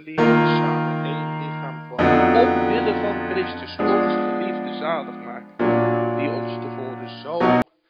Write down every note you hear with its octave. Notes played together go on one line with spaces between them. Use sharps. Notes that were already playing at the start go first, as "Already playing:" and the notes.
D#3 A#3 F4 A#4
F2 D3 F#3 B3 D#4
F3 G#3 B3 D4 G#4
A#2 F#3 D4
B2 F#3 B3 D#4 F#4